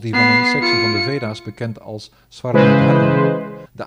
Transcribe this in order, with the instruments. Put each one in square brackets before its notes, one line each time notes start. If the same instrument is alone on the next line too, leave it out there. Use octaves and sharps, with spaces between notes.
[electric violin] B3 C7
F4 C#7
[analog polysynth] C#3 E3 G#3 B4 C5